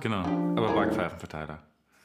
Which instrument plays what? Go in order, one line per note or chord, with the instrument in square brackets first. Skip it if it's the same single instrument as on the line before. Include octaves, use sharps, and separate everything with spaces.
[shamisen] C#3 G4 [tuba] F3 [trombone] D4
[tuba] D#1 [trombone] A2 [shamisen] E3 G#4 A#4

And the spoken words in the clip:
genau, aber Backpfeifenverteiler.